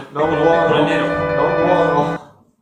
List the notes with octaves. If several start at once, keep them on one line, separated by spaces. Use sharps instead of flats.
G1 B4
D5
B4
D5
B4
G2 E3 D5
B4
D5
B4
G1 D5
B4
D5
B4
D5
G2 E3 B4
D5
B4